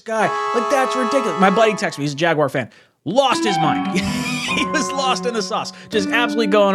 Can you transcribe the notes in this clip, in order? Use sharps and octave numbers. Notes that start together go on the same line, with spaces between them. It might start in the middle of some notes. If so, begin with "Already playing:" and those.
G#4 E5 G#5 A5 B5 C#6
E4
F#5 G5
F#3 C#4
G3
D#3 B3
F#3 C6
D4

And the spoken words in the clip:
guy. Like that's ridiculous. My buddy texted me, he's a Jaguar fan. Lost his mind. he was lost in the sauce, just absolutely going